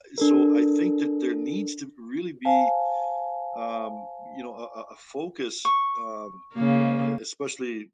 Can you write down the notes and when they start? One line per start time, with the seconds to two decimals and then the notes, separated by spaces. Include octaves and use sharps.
0.18 D4 A4 A#4
2.45 C5 F5 G#5 A5
5.65 C#6
6.54 C#3 A#3